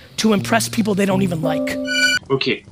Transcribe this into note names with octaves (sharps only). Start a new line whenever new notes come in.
A#2
E2 C3
C4 D5
F#6 D7